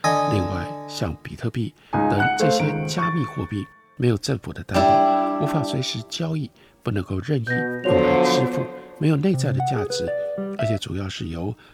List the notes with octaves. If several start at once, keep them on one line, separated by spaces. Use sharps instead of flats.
D3 D#5 G#5
C#2 D#4 G#5
F#5 F#6 C#7
A3 C5 F5
C#2 D#3 D7
C#6 A6
G3 D4 E4
B2 G6 A#6
D3 F3 F#3 B3 F#4 C5 C#5 F7
C3
F#5
G#4
B4
D5
G3
E5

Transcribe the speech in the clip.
另外，像比特币等这些加密货币，没有政府的担保，无法随时交易，不能够任意用来支付，没有内在的价值，而且主要是由